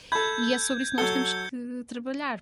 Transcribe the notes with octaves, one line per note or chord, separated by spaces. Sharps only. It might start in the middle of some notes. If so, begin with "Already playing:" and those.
A4 B5 G6 G#6
F#3 A4 G6 C#7 G7